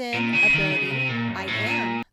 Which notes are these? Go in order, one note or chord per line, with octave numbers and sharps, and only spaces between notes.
A#2
C#3
D#3
C#3
C3
A#2
F#2
A2
A#2